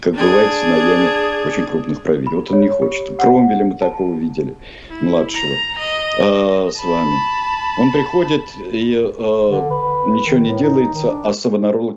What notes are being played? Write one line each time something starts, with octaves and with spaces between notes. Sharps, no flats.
D4 G#4
B5
C#5
G4
F#5
A5
E4
A#5
D#5
A5 B5
D3
B4
D#3
A2
D#4
D#3
D4